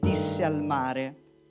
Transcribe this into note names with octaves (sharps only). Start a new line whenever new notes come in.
G2 D#3 A3